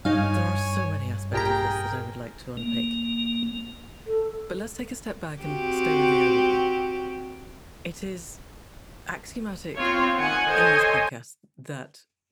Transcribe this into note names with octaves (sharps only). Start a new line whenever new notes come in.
G2 D#4 C#5 F5 G#5
A#1 G4 G#4 A#4 G5 A#5
A#3
A4
C4 F#4 G4
C4 F4 C#5
D#3 F#5 G#5
A4 C5 C#5 D#5 G#5